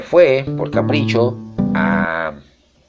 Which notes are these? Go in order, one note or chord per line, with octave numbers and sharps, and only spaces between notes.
D3
A2
E1 C#3 G3 B3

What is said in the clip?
fue por capricho a,